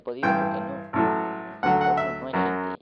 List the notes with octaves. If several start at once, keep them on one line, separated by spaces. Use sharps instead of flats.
A1 G2 E3 G5
A1 A2 F#3
D2 D3 F#3 F#5
F#5
E5
F#2 F#3